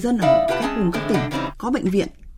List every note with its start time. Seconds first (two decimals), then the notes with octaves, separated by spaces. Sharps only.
0.22 D#4 E4 D5 E5 F5
0.48 C3 F4 G4 B4 F#5 A5
0.61 G#3 C4 C#4 G#4 F#5 A5
0.94 A2 D3 E3 G#3 C4
1.14 D3 G3 A3 D4 D#5 F#5
1.31 C#3 E3 G3 C4 C#4 D#4